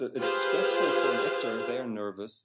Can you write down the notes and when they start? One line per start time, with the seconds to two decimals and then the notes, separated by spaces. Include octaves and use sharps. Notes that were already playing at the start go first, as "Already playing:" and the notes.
0.18 F4 G4 G#4 B4 C5 F5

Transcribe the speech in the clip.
a, it's stressful for an actor. They are nervous.